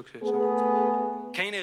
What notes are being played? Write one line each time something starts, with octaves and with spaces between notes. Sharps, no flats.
A3 B3 G#4